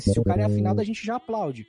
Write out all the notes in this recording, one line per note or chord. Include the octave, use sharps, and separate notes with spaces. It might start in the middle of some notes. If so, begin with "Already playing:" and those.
G2
A#2
G2
G#2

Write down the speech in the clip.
Se o cara é afinado, a gente já aplaude.